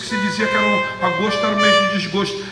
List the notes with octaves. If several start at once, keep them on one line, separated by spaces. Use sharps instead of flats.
B4
C5
C5
D5
D5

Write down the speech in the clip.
que se dizia que era o, agosto era o mês de desgosto.